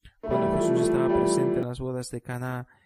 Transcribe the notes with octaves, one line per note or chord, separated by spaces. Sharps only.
A3
E3 G3
F3 A3
F3 A3
E3 G3